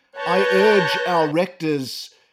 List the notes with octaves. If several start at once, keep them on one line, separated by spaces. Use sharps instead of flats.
B4 C#5 A5 F#6 G6 A#6